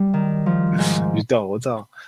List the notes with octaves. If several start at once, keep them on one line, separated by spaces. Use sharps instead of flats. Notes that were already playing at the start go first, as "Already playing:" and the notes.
Already playing: G3
D#3
F3
G#2